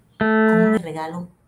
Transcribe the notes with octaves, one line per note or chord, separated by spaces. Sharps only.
A3